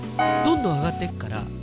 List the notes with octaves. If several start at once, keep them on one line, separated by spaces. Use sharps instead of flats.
C#3 G#3 D#4 F#5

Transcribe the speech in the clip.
どんどん上がっていくから